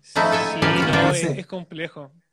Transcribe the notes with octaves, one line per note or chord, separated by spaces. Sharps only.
F3 A3 D#4 E4
A4 E5 G#5
C#4 G4 A#4 B4 F5 A5
C#4 F4 F#4
D4 F4 F#4 A#4 C5 D5